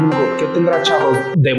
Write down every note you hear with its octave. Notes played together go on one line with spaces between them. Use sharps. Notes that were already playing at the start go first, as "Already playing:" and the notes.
Already playing: F2 F3
C4
G4
G4
A#4
G4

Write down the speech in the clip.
no me acuerdo, ¿qué tendrá Charros de